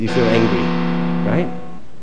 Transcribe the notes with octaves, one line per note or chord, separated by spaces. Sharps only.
F3 B3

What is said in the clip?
You feel angry, right?